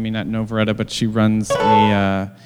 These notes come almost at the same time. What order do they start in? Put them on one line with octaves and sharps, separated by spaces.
C#5 B4 A4